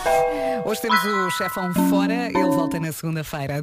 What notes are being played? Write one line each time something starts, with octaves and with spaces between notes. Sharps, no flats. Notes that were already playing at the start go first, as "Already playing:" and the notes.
B4 E5 G5
B5 C6 E6 F#6 B6
F#3 C#4
C#4 D#4 C#5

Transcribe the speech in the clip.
Hoje temos o chefão fora, ele volta na segunda-feira.